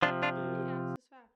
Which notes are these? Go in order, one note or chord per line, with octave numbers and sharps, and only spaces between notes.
C3 F3 D4 F4
D4 F4